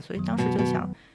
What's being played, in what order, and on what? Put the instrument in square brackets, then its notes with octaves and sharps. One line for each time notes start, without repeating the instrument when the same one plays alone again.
[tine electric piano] F#2 D#3 F#3 B3
[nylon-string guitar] B2
B2